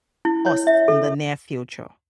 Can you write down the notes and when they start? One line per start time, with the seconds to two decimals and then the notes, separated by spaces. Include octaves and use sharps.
0.25 E4
0.46 C#5
0.67 E5
0.88 A4